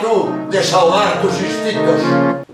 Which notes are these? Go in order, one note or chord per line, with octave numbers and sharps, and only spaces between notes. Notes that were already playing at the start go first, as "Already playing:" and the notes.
C3 F#3 A3 D#4
C3 D#3 F#3
F#2 C#3 F3
F#2 C#3 F3 A#3
D#3 A3 D#4
C3 D#3 A3 D#4
C#3 F3 A#3 C#4 F4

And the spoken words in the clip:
tú desahogar tus instintos.